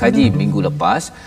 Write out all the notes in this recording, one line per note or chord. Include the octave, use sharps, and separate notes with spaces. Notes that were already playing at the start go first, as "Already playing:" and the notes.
G3
A3
G#2
D3